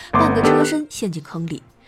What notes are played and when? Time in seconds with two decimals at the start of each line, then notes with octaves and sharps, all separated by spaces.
0.13 G1 A3 B3 C6 D6
0.43 D#3 B3 D4 G4 A4 B4
0.62 F#6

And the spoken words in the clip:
半个车身陷进坑里。